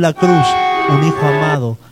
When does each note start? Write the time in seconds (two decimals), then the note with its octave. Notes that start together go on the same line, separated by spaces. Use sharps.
0.18 F#4 G#4 F#5 G5 C#6
0.72 E4 G4
1.16 D4 E4 G#4 C#5 A5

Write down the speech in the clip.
la cruz, un hijo amado